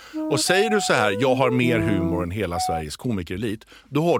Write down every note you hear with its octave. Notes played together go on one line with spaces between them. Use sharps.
D#4
F#5
B4
C4
A4
E3
F#5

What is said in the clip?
Och säger du så här, jag har mer humor än hela Sveriges komikerelit, då har